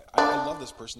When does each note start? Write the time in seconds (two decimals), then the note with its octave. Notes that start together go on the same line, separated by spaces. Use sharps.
0.18 D4